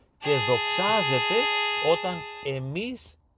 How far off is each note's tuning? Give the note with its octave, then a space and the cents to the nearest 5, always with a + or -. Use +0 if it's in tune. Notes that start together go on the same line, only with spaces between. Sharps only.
G#4 +0 A5 +0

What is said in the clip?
Και δοξάζεται όταν εμείς